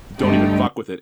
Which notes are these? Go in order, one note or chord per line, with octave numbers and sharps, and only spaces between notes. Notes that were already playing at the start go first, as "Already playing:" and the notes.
G2 D3 A3 D#4 G4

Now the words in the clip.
don't even fuck with it.